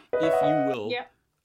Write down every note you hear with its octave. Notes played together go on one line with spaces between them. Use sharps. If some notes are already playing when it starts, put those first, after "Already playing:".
B4 D#5
C#5 E5
D#5 F#5
D#5 F#5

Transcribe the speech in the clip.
if you will yep.